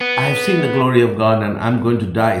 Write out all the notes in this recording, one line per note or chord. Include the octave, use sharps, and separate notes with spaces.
B3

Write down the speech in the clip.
I have seen the glory of God and I'm going to die.